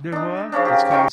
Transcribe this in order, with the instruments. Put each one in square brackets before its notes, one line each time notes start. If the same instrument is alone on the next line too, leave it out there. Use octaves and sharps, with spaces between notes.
[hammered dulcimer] D4 D#4
C#3 F3 C#4 D4
G4 A#4
D#3 F4 G5 C#6